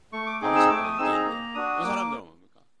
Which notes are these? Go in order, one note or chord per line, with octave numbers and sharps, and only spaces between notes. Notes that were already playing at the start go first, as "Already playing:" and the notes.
A3 C#6
D6
C4 D#4 G#4 D6
E6
A3 D6
D#6
C4 D#4 G#4 E6
A#5
A#3 A#5
D4 F#4 D#6
A#3 D6